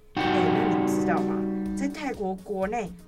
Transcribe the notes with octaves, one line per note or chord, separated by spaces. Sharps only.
G3 D#4 F#4 F#5 G5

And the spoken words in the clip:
哎，那你知道吗？在泰国国内，